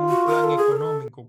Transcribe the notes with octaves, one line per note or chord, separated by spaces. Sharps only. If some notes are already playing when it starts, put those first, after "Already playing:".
Already playing: F4
F#4
A#4
A4
G#4
A#4
A4